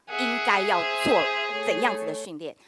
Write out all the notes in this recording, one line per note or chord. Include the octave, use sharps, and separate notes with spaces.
G#4 E5 F#5
C5 E5
A3 C#5